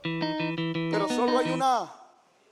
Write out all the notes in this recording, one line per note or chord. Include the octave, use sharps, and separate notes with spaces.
E3
D#4
E3
E3
E3
D#4
B3
D#4
E3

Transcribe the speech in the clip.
pero solo hay una